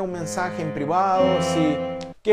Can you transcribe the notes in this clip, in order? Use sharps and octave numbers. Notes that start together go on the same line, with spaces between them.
G#2
F2 E3 C4